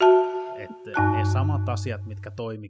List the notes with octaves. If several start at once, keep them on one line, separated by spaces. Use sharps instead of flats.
F#4 E5 A5
G2 D#4 A5 F#6